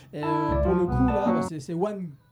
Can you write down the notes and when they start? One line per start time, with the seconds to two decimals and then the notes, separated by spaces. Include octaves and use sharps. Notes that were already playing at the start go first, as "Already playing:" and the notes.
0.23 E4 A5
0.48 G#1 C#2 D5
0.65 F3 F4
0.88 C2 B2 B3
1.08 D5 A5
1.26 F#3 A#3 C#4